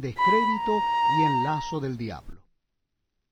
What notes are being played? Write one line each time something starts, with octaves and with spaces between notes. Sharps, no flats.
B5
A#5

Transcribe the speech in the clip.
descrédito y en lazo del diablo.